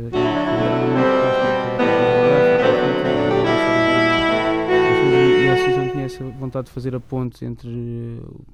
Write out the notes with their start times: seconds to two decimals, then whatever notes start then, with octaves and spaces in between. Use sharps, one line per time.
0.13 D3 F#3 A3 F#4
0.24 E4
0.35 D4
0.46 E4
0.55 D3 F#3 A3
0.96 B2 G3 C4
1.37 B2 G3
1.79 A2 E3 G3 B3
2.20 A2 E3 G3
2.57 B3
2.61 D3 F#3 A3 C4
2.72 D4
2.82 B3
2.92 C4
3.03 D3 F#3 A3 C4
3.16 D4
3.30 G4
3.44 B2 G3 E4
3.85 B2 G3
4.26 A2 E3 A3
4.68 A2 E3 A3 F#4
5.09 D3 F#3 A3